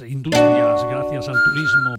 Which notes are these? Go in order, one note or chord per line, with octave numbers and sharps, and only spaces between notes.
D4 F#4
F6